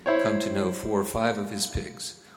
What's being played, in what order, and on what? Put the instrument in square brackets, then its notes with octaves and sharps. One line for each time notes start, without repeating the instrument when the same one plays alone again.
[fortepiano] E4 C5 C#5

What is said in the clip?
come to know four or five of his pigs,